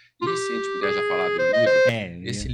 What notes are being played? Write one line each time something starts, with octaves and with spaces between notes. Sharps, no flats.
F4
G4
G#4
C5
D#5
C5